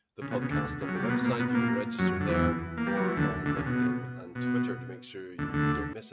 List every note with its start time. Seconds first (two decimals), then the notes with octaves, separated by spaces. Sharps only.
0.21 C#3
0.31 B2
0.42 C#3
0.50 D2 D3
0.81 C#3
0.88 F#3
0.96 G3
1.03 A#3
1.10 B2 B3
1.24 A#2 A#3
1.39 B2 B3
1.55 A#2 A#3
1.99 F#2 F#3
2.21 D3
2.28 E2 E3
2.77 A#3
2.87 G3
2.97 F#3
3.07 E3
3.16 D2 D3
3.46 D2 D3
3.56 C#3
3.66 B2
4.35 B2
5.39 D2 D3
5.54 D2 D3